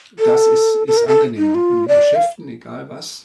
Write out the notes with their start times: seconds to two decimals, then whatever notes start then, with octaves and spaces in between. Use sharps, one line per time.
0.19 A4
0.87 A4
0.97 A#4
1.08 A4
1.37 D#4
1.55 F4
1.88 D5
2.15 F5